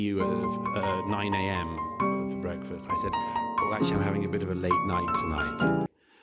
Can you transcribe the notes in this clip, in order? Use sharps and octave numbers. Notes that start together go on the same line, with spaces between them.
A#2 G3 C6
C6
C#6
A#5
C6
A#5
A#5
C6
C6
C3 G3 C#6
C6
A#5
A#5
C#6
C#3 F3
C#6
C6
E6
C#6
F6
C#3 E3 G3 F6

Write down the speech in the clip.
you at uh, 9 a.m. for breakfast? I said, Well, actually, I'm having a bit of a late night tonight. And